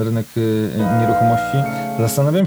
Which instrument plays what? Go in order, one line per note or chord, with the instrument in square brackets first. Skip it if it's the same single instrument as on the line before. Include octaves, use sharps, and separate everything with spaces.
[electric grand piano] A#1 D#4 B4 [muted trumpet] F5
[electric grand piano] C#3 A3 C#7